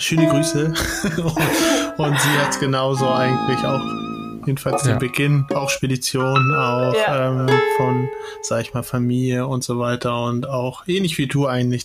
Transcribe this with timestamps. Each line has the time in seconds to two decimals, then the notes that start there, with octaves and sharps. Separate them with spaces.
0.17 D#4 E4
1.60 E4
2.33 G3 C4
2.97 A1 A#3 G#5 D#6
4.69 C#6 D#6
5.51 C#5
6.20 D6 F6
6.36 E6
6.50 A#4 F6
6.79 C5 D5
7.48 G#4 A4